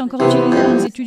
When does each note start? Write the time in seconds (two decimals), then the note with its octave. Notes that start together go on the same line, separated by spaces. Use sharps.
0.19 C3 E3 B3 E4
0.52 F2
0.58 G2